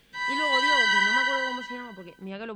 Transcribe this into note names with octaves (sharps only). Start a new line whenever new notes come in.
B5 G6